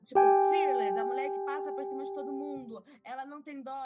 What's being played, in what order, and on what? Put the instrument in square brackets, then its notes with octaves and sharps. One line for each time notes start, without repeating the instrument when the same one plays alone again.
[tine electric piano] G4 G5 G#5